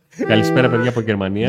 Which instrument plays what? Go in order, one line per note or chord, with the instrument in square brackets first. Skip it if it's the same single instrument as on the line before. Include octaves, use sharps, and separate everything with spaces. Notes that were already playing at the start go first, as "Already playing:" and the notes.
[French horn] E3 [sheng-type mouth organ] G4
[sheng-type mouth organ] A4
B4